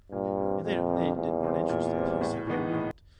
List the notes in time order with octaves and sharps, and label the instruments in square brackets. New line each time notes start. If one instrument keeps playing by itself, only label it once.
[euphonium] G2 [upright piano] A#2
[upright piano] G3 C4
[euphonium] F2 [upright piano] A#2
[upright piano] G3 C4
[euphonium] E2 [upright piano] A#2
[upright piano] G3 C4
A#2
G3 C4
A2
E3 G#3 B3 D#4
A2